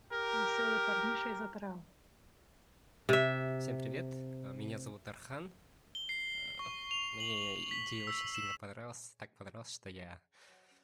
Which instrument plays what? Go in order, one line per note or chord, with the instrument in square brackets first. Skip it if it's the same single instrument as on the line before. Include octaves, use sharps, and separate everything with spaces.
[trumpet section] G4 A#4
[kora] C3 E5
[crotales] G7
C7
C#6
F7
F#7
F7
B6
E6
E7